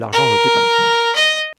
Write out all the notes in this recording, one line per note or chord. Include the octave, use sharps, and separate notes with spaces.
A#4
D#5